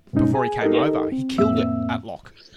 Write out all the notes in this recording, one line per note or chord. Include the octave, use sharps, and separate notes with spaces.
G2 B2 G#3 C#4 D#4
G#4 G#5
D#4 G4 A4 A#4 D#5
C4
F2 A2 A#3 C4 E5 E6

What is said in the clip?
before he came Yeah. over. He killed Yeah. it at lock.